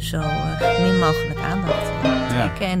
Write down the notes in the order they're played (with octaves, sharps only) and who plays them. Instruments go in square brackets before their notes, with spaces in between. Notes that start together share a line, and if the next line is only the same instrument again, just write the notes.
[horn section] D#5 G5
[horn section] A#4 [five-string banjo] C5 F5
[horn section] G4 A#4
[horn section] E3 G#3 D4 [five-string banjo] G#4 D5 D#5
[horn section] C3 D#3 D4 [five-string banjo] C4 D#5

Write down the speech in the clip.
zo eh, min mogelijk aandacht trekken. En